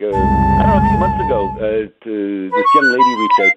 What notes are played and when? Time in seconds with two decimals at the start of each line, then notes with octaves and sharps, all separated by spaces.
0.13 F#1 C2 G#3 A5
2.50 B4
2.64 C#6
2.80 F#6
2.99 B5
3.16 C6
3.28 B5
3.39 F5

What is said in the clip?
Uh, I don't know, a few months ago, uh, to, this young lady reached out